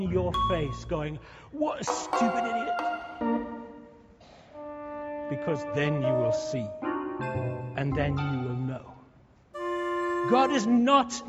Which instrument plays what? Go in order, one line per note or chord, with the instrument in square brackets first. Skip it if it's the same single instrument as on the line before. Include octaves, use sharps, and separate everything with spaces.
[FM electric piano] E2 A2
[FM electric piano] A#1 [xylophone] C#6
[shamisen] D#4 F#4 B4
[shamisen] F#4 G4 C5 [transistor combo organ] F5
[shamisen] D#4
[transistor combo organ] A#3 D4 A#4
[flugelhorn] D4
[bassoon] D#4
[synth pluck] C4 D4 D#4 F4 F#4
C3 A3 C5 A5 D#7 E7
G2 B2
C2 F#2 C4
F#5 G5 A5 D#6 F6
[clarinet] F4 [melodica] D5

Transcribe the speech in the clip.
your face going, What a stupid idiot! Because then you will see, and then you will know. God is not